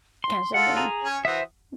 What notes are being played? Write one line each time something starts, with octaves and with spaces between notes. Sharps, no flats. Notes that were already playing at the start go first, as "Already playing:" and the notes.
C6
F4 F#4 A4 F#5
G#4 A#5
C#4 C#5 G#5
E3 F#4 C5 E5 D#6